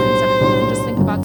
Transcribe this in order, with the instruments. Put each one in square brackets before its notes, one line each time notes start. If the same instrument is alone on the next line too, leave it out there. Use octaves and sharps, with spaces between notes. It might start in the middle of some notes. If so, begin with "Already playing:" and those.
Already playing: [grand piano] B1 A2 G3 D4 [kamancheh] C5
[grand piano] B1 A2 G3 D4
G1 F#2 F#3